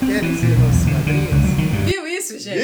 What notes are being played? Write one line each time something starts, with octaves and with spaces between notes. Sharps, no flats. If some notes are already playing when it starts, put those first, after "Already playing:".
C4
E3
A#2
B1
E2
D3
D3
C#2
F#3
D#3
G2